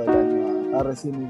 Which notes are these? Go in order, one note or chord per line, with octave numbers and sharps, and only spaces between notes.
D#4 F#4